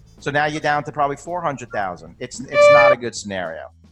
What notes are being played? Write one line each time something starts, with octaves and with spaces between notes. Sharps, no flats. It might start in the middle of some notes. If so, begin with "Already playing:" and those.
D5